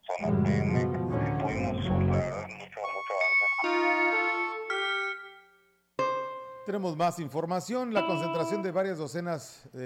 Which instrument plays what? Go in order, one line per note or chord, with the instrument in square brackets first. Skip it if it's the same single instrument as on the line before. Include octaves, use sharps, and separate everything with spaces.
[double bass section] F#2 A2 C#3 E3 G3 G#3
B2 F3
D2 A2 D3 D#3 C#4
G1 F#2 A2 C4
F#1 F#2 C#3 F#3
[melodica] C#6
[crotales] C#7
[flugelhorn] D#4 [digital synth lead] F4
[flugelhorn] A4
[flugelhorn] G4 [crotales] F6 [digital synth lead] B6
[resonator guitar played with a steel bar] C5
[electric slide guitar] E4